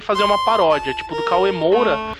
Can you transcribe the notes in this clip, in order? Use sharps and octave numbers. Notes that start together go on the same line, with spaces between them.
C6
A5
A#4
A3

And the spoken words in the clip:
fazer uma paródia. Tipo, do Cauê Moura,